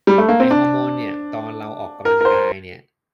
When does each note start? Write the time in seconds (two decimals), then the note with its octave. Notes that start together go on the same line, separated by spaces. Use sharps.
0.07 G3
0.18 A3
0.29 A#3
0.40 C4
0.51 D4
2.05 A#4
2.21 A#4
2.25 C5